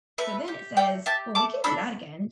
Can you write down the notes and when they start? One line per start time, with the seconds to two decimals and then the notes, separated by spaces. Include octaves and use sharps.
0.18 A3 B4 E5
0.48 G4
0.77 A3 D5 G5
1.06 G4 E5 A5
1.35 A3 A5 D6
1.64 D4 A4 B5 E6